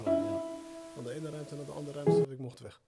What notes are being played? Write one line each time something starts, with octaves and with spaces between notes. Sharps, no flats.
E4
E3 G#4